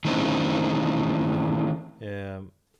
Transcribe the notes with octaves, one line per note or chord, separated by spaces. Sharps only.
D#3 E3 A3 C4 C#4 D#4